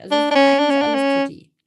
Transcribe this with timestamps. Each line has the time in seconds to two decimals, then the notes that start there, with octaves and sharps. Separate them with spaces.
0.11 D4
0.31 D4
0.36 C#4
0.59 D4
0.70 C#4
0.81 D4
0.95 C#4